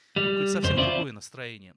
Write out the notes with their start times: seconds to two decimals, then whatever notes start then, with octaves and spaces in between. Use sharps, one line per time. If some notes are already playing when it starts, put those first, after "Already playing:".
0.16 G3
0.63 B1 F2 C#3 C5
0.77 C4 C#4 E4 F4 C5 D5